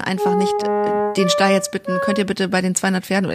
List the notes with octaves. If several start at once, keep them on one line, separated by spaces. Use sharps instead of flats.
G#4
G#3
D5
C#5